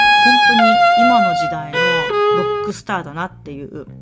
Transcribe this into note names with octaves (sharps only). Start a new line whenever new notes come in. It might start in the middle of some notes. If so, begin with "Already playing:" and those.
Already playing: G#5
F5
B4
G#4